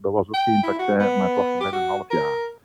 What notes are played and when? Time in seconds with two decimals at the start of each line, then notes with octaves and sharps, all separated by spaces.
0.34 G5
0.63 E4
0.79 F#4
1.00 B3
1.60 G4
1.72 F#4
2.10 A#4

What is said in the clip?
Er was ook geen vaccin, maar het was er binnen een half jaar.